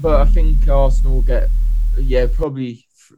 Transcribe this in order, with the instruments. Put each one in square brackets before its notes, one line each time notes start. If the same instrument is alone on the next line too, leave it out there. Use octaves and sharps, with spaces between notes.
[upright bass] D#1 G#3